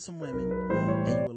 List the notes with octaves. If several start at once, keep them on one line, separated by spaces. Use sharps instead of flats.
B4
B1 A#4
B4
A2 E3 G3 C5
C#5
D5